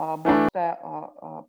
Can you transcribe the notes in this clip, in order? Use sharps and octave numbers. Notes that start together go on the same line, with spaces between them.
E3 A3 D4